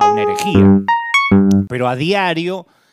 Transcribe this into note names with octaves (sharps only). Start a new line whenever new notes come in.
G#4
G2
A#5
C#6
G2